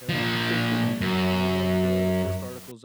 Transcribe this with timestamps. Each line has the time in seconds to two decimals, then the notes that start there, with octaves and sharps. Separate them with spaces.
0.09 A#2 F3
1.01 F#2